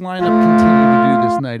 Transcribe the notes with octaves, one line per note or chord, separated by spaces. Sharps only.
A3 F4